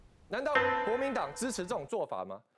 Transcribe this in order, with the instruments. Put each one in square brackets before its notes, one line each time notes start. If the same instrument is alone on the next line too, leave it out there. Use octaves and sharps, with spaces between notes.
[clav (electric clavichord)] C4 [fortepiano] B4 A5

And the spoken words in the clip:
难道国民党支持这种做法吗？